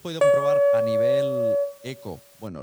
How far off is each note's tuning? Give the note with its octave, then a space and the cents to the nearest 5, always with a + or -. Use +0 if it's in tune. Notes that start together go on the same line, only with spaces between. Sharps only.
C#5 +40